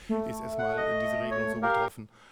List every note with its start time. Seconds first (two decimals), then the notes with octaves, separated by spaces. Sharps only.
0.09 A3
0.59 F#5
0.77 D#5
1.31 C#5
1.62 G4 A#4 F5